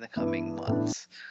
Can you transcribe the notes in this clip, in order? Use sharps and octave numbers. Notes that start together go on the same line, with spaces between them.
G2 E3 B3
A2 E3 B3 D4